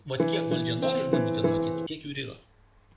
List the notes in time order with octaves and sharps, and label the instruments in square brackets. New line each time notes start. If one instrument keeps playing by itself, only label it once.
[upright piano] E3
E3
C4
E3
E3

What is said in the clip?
Vat kiek valdžia nori žmonių ten matyti, tiek jų ir yra.